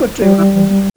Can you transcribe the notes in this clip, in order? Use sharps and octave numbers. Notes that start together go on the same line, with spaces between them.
G3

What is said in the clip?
good to um,